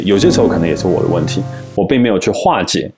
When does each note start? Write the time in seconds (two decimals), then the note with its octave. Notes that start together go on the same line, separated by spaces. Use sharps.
0.13 A1 G#2 G3 B3 C#4
0.72 G#2 C3 F3